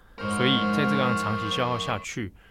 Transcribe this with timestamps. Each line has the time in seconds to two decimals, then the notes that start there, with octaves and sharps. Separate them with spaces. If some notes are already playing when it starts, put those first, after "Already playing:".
0.18 G#2 A#4 C5 C#5 F6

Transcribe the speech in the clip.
所以在这样长期消耗下去，